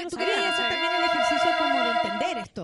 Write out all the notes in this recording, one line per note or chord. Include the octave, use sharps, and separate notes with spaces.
E4 F5